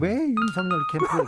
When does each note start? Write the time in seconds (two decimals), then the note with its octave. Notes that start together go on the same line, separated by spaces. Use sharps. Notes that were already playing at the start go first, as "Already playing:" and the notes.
0.37 D#6
0.42 F6
0.59 F6
0.71 D#6
1.00 C#6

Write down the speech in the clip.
왜 윤석열 캠프에